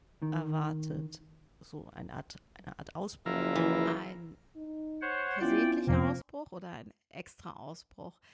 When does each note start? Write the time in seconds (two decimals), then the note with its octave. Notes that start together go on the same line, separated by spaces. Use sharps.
0.22 D#3
3.26 F#1 F3 E4 A#4
3.56 E3
4.56 D#4
5.01 C5 C#5 F#5
5.41 B3 C#4 E4 F4 D5 G5
5.87 F2 C3 A#3 C4